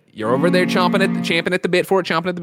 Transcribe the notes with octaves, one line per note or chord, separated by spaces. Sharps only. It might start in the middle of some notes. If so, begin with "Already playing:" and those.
C#3 F3 A#3 C#4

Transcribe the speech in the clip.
You're over there chomping at the, champing at the bit for it, chomping at the